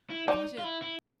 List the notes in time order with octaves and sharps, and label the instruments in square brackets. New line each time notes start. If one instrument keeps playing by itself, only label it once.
[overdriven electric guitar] E4
[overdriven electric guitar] D#4 [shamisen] C5 D5
[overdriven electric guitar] F4
E4
E4